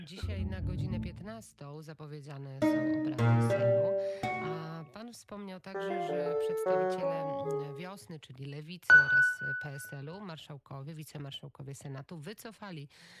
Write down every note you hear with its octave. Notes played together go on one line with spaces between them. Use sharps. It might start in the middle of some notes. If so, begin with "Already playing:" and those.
F2
D#1 F2 G#3
B1 G2 D3
G#2 B2 D3
D#1 A1 A3
D#4
A#2
G3
F#4
G3
F4
D3
A4
F#3
C#4
G#4
F#6